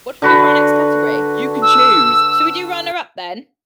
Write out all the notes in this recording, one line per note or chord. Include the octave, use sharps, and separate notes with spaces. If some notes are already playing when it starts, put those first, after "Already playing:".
D3 F#4 B4
E6